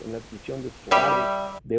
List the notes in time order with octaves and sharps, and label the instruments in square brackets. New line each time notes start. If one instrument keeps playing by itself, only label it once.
[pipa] G3 E5